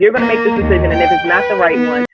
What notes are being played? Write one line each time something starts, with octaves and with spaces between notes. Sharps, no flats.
A#3
D#2
G5
B4
B3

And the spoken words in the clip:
you're going to make this decision and if it's not the right one,